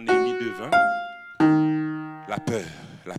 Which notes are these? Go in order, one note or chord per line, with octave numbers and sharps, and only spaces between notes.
F#4
F5
D#3